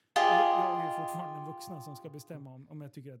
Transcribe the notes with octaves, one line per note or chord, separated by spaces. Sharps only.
F4 G4 G#4 D#5